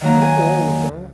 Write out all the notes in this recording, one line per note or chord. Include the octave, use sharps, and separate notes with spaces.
D#3 F#3 A#3 A#5
G#5
D#5